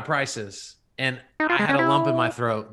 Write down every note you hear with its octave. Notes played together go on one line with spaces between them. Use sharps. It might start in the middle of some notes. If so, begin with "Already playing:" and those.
D#4
F4
G#3
C#4
E4